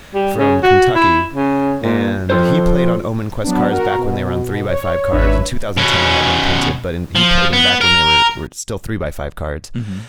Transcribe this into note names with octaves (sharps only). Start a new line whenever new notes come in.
G3
C#3
F#4
E4
C#3
A#2
F3 F4 A4 C5
F#3 B3 D4
F#4 A#4
B2
C#5
G#1 D4 B4 C#5 E5
B2 C#4
F3
B3
A#4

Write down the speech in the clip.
from Kentucky, and he played on Omen Quest cards back when they were on three by five cards. In 2010, I had them printed, but in, he played them back when they were were still three by five cards.